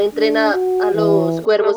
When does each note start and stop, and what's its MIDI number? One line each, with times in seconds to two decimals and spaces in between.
0.15 0.49 62
0.53 0.91 66
0.94 1.39 52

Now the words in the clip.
entrena a los cuervos